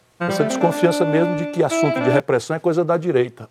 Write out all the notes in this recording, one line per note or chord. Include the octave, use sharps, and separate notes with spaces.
F3
G3
A3
C4
D4
D4
E4
E4
C4
D4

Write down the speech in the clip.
Essa desconfiança mesmo de que assunto de repressão é coisa da direita.